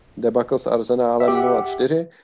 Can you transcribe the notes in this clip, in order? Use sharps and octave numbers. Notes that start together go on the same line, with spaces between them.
E5
G4
F#5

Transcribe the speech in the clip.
debakl s Arzenálem 0-4,